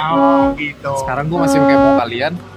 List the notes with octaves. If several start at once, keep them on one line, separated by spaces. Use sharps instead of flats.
C#4
C#4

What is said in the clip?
Oh gitu. Sekarang gue masih kayak mau kalian